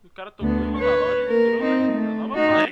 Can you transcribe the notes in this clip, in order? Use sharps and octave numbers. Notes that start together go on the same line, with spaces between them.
D2 B3
B4 C#5
A#3 A#4
C4 D#4
A3
D#4 F#4